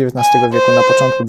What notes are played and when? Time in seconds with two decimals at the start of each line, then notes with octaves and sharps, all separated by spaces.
0.20 G#5
0.53 C5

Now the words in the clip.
XIX wieku, na początku